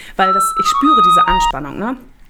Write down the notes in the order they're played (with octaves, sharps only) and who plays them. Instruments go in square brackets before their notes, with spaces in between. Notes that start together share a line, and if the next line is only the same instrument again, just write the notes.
[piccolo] E6
E6
D#6
C#6
D#6
A#5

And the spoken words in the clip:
Weil das, ich spüre diese Anspannung, ne?